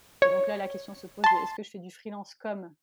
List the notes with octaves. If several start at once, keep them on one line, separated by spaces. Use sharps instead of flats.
C#5
A5 C6